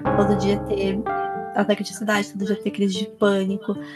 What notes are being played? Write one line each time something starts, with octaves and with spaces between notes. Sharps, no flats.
C2 G#2 C4 C#5 G#5
G4 F5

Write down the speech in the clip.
Todo dia ter ataque de ansiedade, todo dia ter crise de pânico,